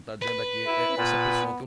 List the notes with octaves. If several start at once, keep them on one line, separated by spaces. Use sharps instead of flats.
B4
E4
A#2 B3